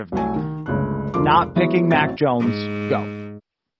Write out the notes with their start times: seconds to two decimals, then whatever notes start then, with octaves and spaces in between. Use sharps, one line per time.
0.12 C2 F#3 A3 G#5
0.36 D#3
0.66 G1 C#2 C#3 A3 F#6
1.14 F1 C#2 F3 F4 A#4 D6
1.56 E3 F#3 G#3 B3 E4
1.91 A1 F#3 C4 E5 A6
2.40 G#2